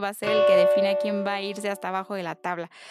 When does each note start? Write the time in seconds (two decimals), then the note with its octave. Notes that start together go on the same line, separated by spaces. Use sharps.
0.23 D4 F#4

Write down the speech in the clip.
va a ser el que defina quién va a irse hasta abajo de la tabla.